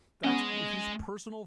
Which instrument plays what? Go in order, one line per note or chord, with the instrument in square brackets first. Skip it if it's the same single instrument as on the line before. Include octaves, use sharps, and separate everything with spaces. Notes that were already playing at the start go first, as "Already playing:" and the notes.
[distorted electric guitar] G#3 D#5 [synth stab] B3 C#4